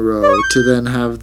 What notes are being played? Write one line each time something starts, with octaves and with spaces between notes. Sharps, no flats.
D5
C#5
D#6
C#6
G6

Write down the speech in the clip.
row to then have